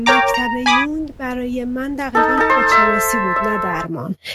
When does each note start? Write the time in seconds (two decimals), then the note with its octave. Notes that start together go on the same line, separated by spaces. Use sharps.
0.06 A#4 C#5 G5 A#5 D6
0.34 A#5
0.66 G#5 B5 D6 D#6
2.15 D#4 A4
2.38 D#4 A4
2.50 C5
2.72 E5
3.36 E5